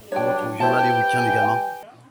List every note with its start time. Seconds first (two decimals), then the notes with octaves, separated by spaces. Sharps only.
0.12 G2 F#3 D4 C#5 G5
0.60 E4 G4 B4 C5 G5 A5
1.18 G#5